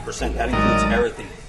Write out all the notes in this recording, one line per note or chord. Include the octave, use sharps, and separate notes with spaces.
A1
A2 D#3 F#3 G#3 A#4 D5 D#5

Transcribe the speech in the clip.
percent. That includes everything.